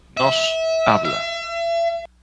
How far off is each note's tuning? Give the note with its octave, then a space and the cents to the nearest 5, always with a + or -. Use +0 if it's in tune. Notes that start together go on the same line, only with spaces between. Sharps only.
E5 -25
E5 +40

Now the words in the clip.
nos habla.